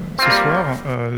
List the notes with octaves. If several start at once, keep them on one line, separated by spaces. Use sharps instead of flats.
G3 A#3 C4 F4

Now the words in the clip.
ce soir,